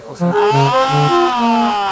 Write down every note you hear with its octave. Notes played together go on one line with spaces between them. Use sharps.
F3
G#4
C#3
C5
D3
F4
A#3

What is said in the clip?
José Antonio. ¡Ah!